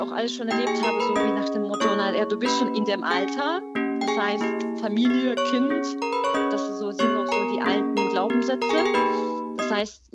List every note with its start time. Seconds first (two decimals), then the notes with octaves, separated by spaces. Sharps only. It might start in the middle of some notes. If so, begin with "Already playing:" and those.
Already playing: B3 G4
0.51 A#3 E4 G4 G5
0.67 G#4 G#5
0.83 A#4 A#5
1.00 B4 B5
1.16 C#4 G#4 D#5 D#6
1.74 D#6
1.80 A#3 E4 G#4 C#5 C#6
2.45 A#3 C#4 G4 B4 B5
3.10 C#4 G#4 G#5
3.75 A#3 C#4 G4
4.01 G5
4.08 G#4 G#5
4.41 A#3 E4 G4
5.05 B3
5.10 G4
5.37 C#5 C#6
5.70 C#4 G#4
6.02 A#4 A#5
6.13 B4 B5
6.24 C#5 C#6
6.34 C#4 G#4 D#5 D#6
6.99 B3 G4 C#5 C#6
7.29 G#5
7.32 A#4 A#5
7.64 A#3 C#4 G#4
7.97 A#4 A#5
8.30 B3 G4
8.62 A#4 A#5
8.69 G#4 G#5
8.78 G4 G5
8.86 G#4 G#5
8.94 A#3 D#4 G4 B4 B5
9.59 B3 G4 D#5 D#6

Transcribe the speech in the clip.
auch alles schon erlebt habe, so wie nach dem Motto, na, ja, du bist schon in dem Alter, das heißt Familie, Kind, das so, sind noch so die alten Glaubenssätze. Das heißt,